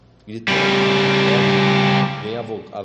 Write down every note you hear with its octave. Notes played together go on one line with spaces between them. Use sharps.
C#3 G3